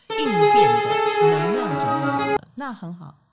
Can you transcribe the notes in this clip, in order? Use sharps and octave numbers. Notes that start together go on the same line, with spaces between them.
A4
G#4
G#4
A4
G#4
A4
G#4
F#4
E4
D#4
C#4
D#4
C#4
G#4